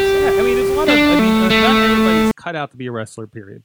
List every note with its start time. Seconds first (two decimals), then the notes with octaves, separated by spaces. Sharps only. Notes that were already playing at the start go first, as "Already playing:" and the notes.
Already playing: G4
0.88 D4
1.19 A3
1.50 A3